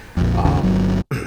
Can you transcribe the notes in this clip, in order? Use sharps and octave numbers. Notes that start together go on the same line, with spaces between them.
A#1 F2
G#1 D#2 C#3
G1 F#3